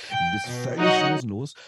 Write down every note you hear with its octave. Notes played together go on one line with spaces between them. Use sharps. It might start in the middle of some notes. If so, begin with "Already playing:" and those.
G5
B2
F#3 D#4 F#4 C#5 D#5 F#5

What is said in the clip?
bist völlig chancenlos.